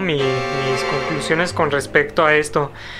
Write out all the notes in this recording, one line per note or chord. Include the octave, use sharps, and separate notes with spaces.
F#4 G4 A4 C5 C#5 F5